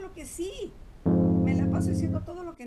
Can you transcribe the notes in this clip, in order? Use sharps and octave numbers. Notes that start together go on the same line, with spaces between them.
F2 G#2 F3